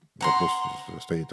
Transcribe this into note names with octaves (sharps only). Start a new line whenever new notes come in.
F#5 A#5 C6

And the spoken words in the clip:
вопрос стоит